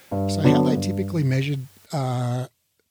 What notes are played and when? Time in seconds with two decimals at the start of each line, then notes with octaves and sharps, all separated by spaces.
0.11 G2
0.44 D3 F#3 B3 D4
0.76 G2